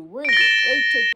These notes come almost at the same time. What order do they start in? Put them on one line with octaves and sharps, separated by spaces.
D7 A#6 G7 A6 E7